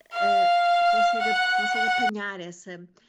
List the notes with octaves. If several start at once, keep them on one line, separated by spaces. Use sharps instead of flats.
F5
F#5
F#5